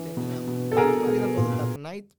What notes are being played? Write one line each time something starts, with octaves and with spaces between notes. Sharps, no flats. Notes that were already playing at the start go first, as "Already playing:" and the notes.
Already playing: E3
B2
B2
A4
B2 G#4 A#4
B2
A#2